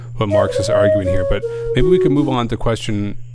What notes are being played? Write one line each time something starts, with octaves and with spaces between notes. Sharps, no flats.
D#5
C#5
B4
C#5
D#5
C#5
A#4
F#4
D#4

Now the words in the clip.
what Marx is arguing here. But maybe we can move on to question